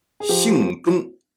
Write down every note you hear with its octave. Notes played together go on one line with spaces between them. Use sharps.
G#4
F3 G4